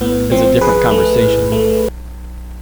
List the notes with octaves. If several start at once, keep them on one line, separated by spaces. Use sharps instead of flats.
A2 B3
F3 C4
F3 G#4 B4
A3
A2
A3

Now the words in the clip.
is a different conversation.